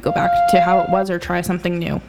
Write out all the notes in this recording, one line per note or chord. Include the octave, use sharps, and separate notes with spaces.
F5